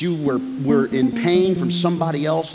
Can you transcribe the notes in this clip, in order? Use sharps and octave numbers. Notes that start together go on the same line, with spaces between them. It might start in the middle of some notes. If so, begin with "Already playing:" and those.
C4
A#3
A#3
C4
A#3
G3
G3
F3
D#3